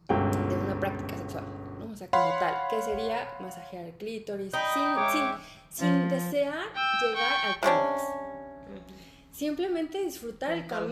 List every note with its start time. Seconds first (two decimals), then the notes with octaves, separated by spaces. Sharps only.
0.09 G1 C#2 B2 G5
2.13 C#5 F5 F#5 B5 C6
4.54 D#4 G5 B5
4.96 G#3 C#5 E5 G5 D6
5.80 F3
6.76 G5 E6
7.15 G5 C#6
7.63 C3 G3 C#4 D4